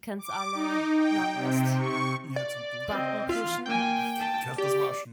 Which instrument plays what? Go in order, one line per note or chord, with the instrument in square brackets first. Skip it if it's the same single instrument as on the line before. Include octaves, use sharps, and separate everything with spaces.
[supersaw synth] D6
D#4
G5
C3
C#6
[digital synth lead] D5
[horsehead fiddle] C4 D#5
[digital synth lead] F4 [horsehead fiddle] F5
[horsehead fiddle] A#3 G#5 [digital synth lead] G5
[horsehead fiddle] A5
[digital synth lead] G4 [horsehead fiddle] D5